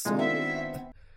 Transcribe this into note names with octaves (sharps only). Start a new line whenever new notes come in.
C3 D#3 G#3 D4 F4
B3 C4 C5 E5